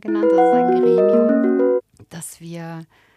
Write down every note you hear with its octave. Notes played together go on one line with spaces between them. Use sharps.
E4
B4
F#5
B3
F#4
A#4
D#5
A#3
C#4
F#4
B4